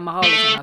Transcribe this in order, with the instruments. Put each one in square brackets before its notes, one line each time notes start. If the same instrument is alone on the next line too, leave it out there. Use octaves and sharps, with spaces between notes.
[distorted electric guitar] A3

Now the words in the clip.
mahdollisena